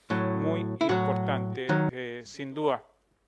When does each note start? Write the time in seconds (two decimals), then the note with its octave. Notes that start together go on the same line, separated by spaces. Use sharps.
0.10 A2 F#3
0.81 E4
0.89 A2 F#3 F#4
1.69 D#3 F#3